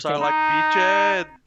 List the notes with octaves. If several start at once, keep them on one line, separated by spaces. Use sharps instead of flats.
D#4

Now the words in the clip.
Sarlacc Pit é